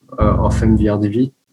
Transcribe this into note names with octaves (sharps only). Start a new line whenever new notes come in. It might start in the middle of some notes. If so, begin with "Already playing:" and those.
C2 F2 A2